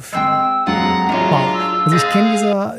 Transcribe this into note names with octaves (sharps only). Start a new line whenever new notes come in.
G#3 C4 G5 E6
F2 F#3 G#3 F4 F#5 A#5
F#2 A2 F#3 G#3 D4 F4 C#5
E6
G#3 G#4 F5 G6 A6 A#6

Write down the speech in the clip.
fühlen. Wow, also ich kenne diese,